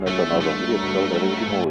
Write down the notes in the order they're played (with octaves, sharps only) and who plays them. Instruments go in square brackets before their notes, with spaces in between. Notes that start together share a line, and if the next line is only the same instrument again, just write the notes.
[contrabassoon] F#2 [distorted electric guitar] A3
[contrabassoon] E2
F#2
[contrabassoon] G2 [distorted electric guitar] A3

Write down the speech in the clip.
nacional da Hungria, porque da outra vez aqui não